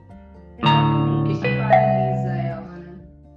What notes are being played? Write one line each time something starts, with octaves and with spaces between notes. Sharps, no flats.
A2 D3 A#5
C2 B4
E5 F#5